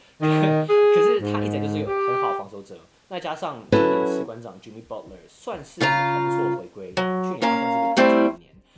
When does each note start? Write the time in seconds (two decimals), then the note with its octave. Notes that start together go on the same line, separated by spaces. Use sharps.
0.22 D#3
0.69 G#4
1.20 G#2
1.87 G4
3.72 F#3 C#4 E4 F#4 A4 B4
5.80 C#3 F4 F5 A#5
6.97 F#3
7.42 A#3 C#4 F5 A#5
7.97 G3 A3 C4 E4